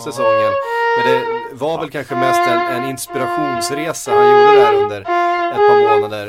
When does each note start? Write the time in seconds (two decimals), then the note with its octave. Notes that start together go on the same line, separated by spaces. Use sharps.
0.17 C#5
0.66 A#4
2.13 F4
3.11 F4
4.09 G#4
5.07 F4
5.56 G#4